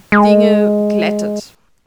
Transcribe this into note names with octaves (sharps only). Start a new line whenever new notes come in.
G#3